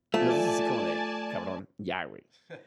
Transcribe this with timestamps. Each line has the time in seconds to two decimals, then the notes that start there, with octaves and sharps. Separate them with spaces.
0.14 F3 A3 D5 G#5 A5